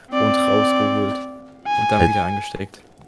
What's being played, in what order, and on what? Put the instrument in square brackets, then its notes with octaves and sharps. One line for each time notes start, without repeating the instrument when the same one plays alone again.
[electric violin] C4 D5
G#5